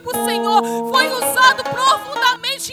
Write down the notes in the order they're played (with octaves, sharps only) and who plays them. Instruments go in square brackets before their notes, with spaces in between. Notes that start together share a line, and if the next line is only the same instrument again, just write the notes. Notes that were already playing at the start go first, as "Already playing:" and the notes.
[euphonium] A#3 [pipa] G#4
[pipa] C#4
D#4
C#4
G#3
C#4
G#4
A#4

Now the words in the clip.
para o Senhor, foi usado profundamente